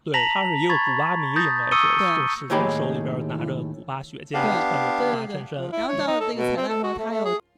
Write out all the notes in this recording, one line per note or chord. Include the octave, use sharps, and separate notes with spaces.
A5 A#5 A#6 B6 F7 F#7
B5 C#6 G#6 A6
D#6 G6 A6 A#6
C#6 D#6 E6 C#7 D#7 G7
D#2 A2 G#3 G4 C#5 B5
B3 D4 G4 F5
F3
E4
C#5
D#4
A4
B2
C4
A4
F#4
A3
A3
G#4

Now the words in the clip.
对，他是一个古巴迷，应该是，对就始终手里边拿着嗯古巴雪茄，对穿着古对对对巴衬衫。然后嗯到这个彩蛋的时候，他又